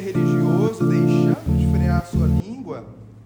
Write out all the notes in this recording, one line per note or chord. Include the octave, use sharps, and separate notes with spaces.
C3 E3 A3 D4 F4
C3 E3 A3 D4 F4
D#2 C#3 F3 A3
D#2 C#3 F3 A3